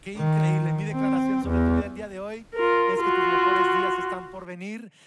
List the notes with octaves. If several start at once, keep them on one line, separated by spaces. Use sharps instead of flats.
D#3
C4
E2
F4 A#4
F4 F#4